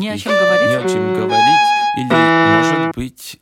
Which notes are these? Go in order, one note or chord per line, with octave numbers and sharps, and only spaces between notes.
D5
F#3
G#5
E3